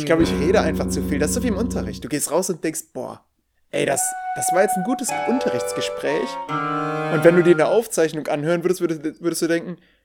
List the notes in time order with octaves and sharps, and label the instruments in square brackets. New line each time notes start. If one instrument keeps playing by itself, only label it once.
[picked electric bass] C2 F#2
[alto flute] F#5
[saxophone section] G2 A4 D5 [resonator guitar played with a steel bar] F#5 G#5 [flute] A5
[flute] B4
[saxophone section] F3 C#4 [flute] A#5
[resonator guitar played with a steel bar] D3 [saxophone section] D#3 [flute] F6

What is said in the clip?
Ich glaube, ich rede einfach zu viel. Das ist so wie im Unterricht. Du gehst raus und denkst, boah, ey, das, das war jetzt ein gutes Unterrichtsgespräch. Und wenn du dir eine Aufzeichnung anhören würdest, würdest, würdest du denken,